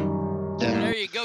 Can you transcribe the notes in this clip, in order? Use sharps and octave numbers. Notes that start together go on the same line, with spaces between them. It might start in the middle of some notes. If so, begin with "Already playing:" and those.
Already playing: F#2 D#3 G3
A2 G3 A#3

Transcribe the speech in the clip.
Yeah. There you go.